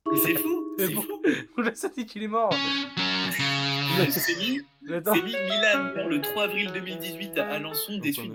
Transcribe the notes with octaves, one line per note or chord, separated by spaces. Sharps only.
D#4 E4 G4 G#4 E5 C#6
C#4
F#3 C#4
C#3
F#4
C#5
E5
C#4
E3
G#4
F#3
E3
G#3
A4